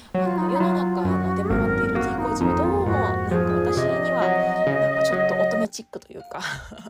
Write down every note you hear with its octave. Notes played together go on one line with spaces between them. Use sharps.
F#3 F#4
F4
D#4
F4
D#4
F#3 F4
F#2 F#4
G#1 A#4
A#3 F#4
D#4
F2 D#4
F4
G#2 F#4
F3 G#4
C3 D#5
F#3
C#3
F#3